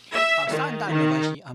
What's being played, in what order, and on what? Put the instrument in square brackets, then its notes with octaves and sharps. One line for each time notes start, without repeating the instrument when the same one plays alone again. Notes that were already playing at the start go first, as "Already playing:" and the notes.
[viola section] E5
D#3
D#3